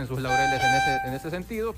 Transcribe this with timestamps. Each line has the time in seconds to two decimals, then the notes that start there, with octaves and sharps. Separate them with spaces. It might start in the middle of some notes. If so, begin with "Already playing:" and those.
0.28 G5
0.60 G5